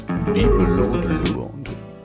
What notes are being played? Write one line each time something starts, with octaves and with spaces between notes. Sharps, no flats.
F2
F#2 G#4
A#4
F#2 G#4
F#4
F#2 G#4
G#2 B4
F3
D#3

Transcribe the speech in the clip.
bibelot de lourde,